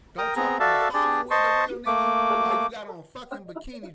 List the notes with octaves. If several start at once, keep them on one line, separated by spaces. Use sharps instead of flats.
A#4 G5 A#5 D#6
B3 C4 G#4 A#5
F#4 A4 D5 E5 F5 A5
D4 G4 G#4 D5
C5 D#5 A5 C6 C#6
A3 A#3 D6